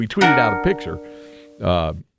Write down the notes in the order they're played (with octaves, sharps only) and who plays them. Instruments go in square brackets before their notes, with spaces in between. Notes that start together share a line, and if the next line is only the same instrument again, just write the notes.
[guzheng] D4 A#4 F#5